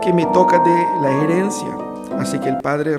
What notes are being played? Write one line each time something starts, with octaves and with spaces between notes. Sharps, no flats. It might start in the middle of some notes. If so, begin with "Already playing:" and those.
Already playing: E3 A4
D#3 G3 B3 D4 A#4
C5
C#5
D3 G3 B3 D#4 D5
D#5
E3 G3 C4 E5
F5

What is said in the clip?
que me toca de la herencia. Así que el padre